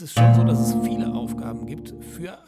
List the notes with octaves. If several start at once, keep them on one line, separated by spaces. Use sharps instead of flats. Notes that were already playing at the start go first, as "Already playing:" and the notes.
D2 A#2